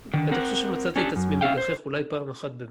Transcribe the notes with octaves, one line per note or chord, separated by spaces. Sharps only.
D3 D#3
C4 A#4 F#5
C#4 D4 G4 A4
F#2
C#4 E5 F5 G5
C5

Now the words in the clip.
אני חושב שמצאתי את עצמי מגחך אולי פעם אחת